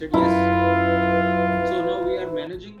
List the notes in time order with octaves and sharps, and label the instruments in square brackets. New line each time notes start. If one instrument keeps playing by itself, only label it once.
[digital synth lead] F#2 [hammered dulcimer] E4 [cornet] F4 [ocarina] B4